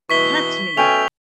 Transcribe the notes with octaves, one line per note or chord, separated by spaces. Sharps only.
B2 E3 C#6 B6 G7
B2 A3 C#4 G5 G#5 F7